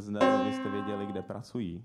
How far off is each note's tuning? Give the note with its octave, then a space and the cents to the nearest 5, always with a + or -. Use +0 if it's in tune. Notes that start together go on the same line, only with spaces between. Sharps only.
C4 +0 C#5 -45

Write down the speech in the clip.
zna, vy jste věděli, kde pracují,